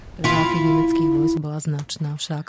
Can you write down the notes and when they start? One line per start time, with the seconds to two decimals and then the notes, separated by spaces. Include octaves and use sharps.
0.24 E4 F4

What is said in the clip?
preváha tých nemeckých vojsk bola značná však.